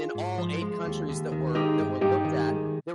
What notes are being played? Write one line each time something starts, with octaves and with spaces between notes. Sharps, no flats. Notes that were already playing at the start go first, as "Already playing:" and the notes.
Already playing: F4 G#4
G#2
F3
G#3
D#2
D#2
D#3
G#3 D#4 G4
G2
G2 D#4 G4
D#3
G#3